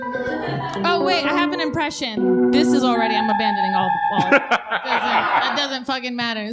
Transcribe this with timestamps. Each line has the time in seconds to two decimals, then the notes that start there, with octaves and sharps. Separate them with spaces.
0.02 B5
0.15 B3
0.30 D#4
0.48 C#3
0.60 B5
0.76 G3
0.88 G4
1.00 C#4
1.12 F6
1.25 D4
1.42 C6
1.55 B4
2.17 B3 F#4
2.95 G#5 A5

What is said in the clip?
Oh wait, I have an impression. This is already. I'm abandoning all. all doesn't, it doesn't fucking matter.